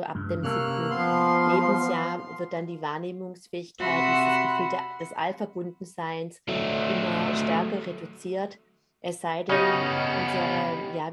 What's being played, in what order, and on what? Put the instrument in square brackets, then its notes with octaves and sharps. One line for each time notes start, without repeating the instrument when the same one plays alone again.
[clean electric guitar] C#2 G2
[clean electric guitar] C3 C#4 A4 [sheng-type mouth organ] A#3 F6 F#6
[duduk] F3 [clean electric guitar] B3 [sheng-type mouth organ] F5 C6
[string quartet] C3 F#4 E5 F#5 B5 C6
[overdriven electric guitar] F#3 A3
[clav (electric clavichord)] C#3 D#4 [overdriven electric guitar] B3 C#4 [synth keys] G4 D#5